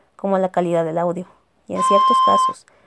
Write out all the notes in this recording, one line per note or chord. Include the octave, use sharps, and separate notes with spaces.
C6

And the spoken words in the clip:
como la calidad del audio y en ciertos casos